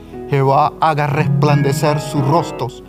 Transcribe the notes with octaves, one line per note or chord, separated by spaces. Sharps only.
C#3 F3
D#3 G#3 D#4 G#6 C#7 D7
A4 D#5 E5 G#5
F#3 G3 D#4 E4
A4 A#4 C5 D5 E5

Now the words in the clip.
Jehová haga resplandecer sus rostros